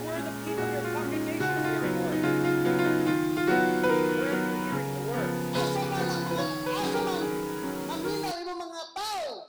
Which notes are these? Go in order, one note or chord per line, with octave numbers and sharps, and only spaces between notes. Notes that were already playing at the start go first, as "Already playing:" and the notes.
Already playing: A#2 G#4
G#3 C#4
G#4
A#2 F#4
F#4
F4
G#3 C#4
D#4
C#3 F#4
F4
D#4
F4
F#3 B3
D#4
C#3 F4
F4
F#3 B3 F4
F4
D#4
D#3 F4
F4
F#3 B3 F#4
B4
D#3 A#4
F#3 B3
C#3
F3 B3
C#3 B4
F3 B3
B4
D#3 C#5
B4
F#3 C#4 G#4
A#4
D#3 G#4
F#3 C#4
D#3 A#4